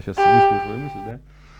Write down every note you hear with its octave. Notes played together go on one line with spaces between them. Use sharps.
G4